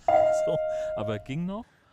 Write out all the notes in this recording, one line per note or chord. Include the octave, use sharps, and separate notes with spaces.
D#5 F5